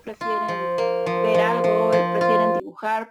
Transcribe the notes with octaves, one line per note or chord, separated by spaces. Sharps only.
F4
F3
A#3
F3
F3
F3
F3
F4